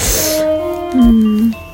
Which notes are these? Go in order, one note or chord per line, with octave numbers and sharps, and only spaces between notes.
D#4
F4